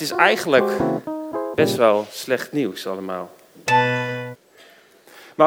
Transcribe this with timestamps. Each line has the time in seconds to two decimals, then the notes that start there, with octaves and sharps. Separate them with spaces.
0.12 F4 F#4
0.57 G#3 F#4 G4 C5
0.80 C#3 E3 A#3 C4 E4 F#4
1.07 D#4
1.33 E4 G#4 C5
1.58 A#2 C#3 G3
3.68 B2 B4 A5